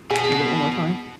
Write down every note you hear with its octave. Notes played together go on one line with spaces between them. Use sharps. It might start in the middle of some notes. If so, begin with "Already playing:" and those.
B2 G#4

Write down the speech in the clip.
Do it one more time.